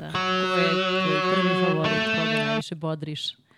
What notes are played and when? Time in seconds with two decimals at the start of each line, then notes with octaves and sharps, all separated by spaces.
0.15 F#3
1.85 A3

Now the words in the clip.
Da. Ko je tvoj prvi favorit, koga najviše bodriš?